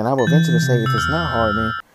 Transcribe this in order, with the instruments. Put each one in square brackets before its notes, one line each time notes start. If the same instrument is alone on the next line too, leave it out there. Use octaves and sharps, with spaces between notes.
[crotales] A6
[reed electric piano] E3 [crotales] G6
[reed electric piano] C3
[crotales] E6
[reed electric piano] E2 [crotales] F6
[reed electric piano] E2